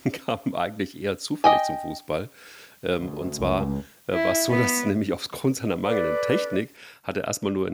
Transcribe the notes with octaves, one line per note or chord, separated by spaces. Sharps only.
D#5 G5 G#5
D2
C#2
E4
B3
A4 B4 D5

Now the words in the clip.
kam eigentlich eher zufällig zum Fußball. Ähm, und zwar äh, war es so, dass nämlich aufgrund seiner mangelnden Technik hat er erstmal nur in